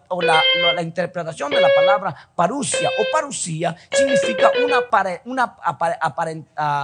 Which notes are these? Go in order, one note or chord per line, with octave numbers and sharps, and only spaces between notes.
B4
C5
C#5
C5
C#5
C#5
C5
C#5
B4
B4